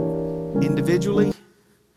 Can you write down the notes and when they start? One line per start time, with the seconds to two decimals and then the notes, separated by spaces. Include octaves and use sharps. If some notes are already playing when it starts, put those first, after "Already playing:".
Already playing: E3 A#3 D4 G4 C#5
0.53 C#3 E3 G3 A#3 C#4
1.14 D3 G3 A#3